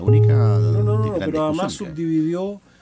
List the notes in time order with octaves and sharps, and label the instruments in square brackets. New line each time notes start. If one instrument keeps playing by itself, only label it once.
[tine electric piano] A2 G#4